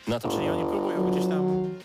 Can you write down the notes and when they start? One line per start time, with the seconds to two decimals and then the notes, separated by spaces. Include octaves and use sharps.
0.24 G1
0.96 F#3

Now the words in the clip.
Na to Czyli wygląda. oni próbują gdzieś tam...